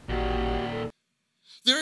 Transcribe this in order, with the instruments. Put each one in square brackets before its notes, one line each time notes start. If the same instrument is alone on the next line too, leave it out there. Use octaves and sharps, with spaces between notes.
[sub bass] A1 [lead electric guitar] A#2 D#3 [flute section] F#4 G4 F#5
[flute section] A4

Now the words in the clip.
There